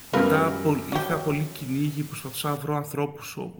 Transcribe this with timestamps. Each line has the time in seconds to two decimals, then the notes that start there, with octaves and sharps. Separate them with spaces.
0.13 F#2 G3 F4 A#4 B4 F6
0.92 F#3 G4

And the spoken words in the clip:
Μετά πο- είχα πολύ κυνήγι, προσπαθούσα να βρω ανθρώπους